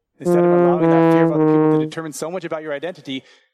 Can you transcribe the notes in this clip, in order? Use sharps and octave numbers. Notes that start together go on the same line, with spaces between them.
F3
E3
D#3